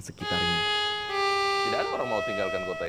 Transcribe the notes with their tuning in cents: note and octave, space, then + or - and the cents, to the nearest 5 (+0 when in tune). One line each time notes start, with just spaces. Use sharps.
G#4 +10
G4 +15
E5 -30